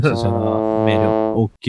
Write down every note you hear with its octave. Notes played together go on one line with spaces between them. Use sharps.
A#2
A2